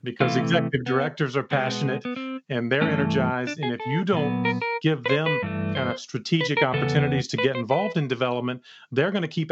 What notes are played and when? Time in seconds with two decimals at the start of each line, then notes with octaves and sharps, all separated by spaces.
0.20 C3 E3 A3 F4
0.86 B3
1.51 B2 G#3 B3 C4
2.05 B3
2.16 C4
2.81 G2 E3 A3 C#4
3.47 D4
3.63 G#4
3.80 A4
4.12 A#2 F#3 B3
4.45 A#4
4.62 A#4
5.06 B4
5.09 C5
5.26 B4
5.42 G2 E3 A3
5.75 C5
6.41 B4
6.57 A#4
6.73 E2 C#3 B3 A4
7.38 B4
7.55 C5
7.71 B4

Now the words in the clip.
Because executive directors are passionate and they're energized. And if you don't give them kind of strategic opportunities to get involved in development, they're going to keep